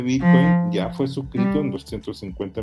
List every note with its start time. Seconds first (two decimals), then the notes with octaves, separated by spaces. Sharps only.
0.21 F3
1.37 G3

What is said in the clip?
Bitcoin ya fue suscrito en 250